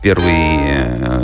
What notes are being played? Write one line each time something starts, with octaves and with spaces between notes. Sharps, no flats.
D#4 G#4 A#4 G5